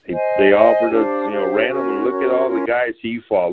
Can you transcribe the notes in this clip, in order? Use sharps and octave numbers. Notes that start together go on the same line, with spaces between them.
C5 D#5 G#5
C5 D#5 G#5
D4 G4 C5 F5
D4 G4 C5 F5
C#4 F#4 A#4 C#5
C#4 F#4 A#4 C#5
C#4 F4 A#4 C#5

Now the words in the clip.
They offered us, you know, random and look at all the guys he fought.